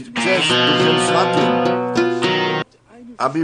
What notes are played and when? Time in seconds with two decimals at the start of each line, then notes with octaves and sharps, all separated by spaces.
0.17 A#2
0.26 B2
0.33 D3
0.41 D#3
0.49 B2 F3
0.79 F#3 B3
1.08 B2
1.37 F#3 B3
1.65 F#3
1.95 B3 F4
2.24 D#3 F#3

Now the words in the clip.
přes Duchem Svatým, aby